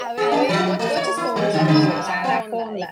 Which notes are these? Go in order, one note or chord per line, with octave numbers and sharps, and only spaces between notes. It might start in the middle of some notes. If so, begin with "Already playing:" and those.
G#4
C#4
F3
A3
C#5
E4
G3
D3
C#3
G2
B3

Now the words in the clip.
a ver, coches, con unos amigos, la